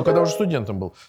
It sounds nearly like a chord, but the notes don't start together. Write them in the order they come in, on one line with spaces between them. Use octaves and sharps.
C5 G#4 E5 B4 D#5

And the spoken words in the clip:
Ну, когда уже студентом был.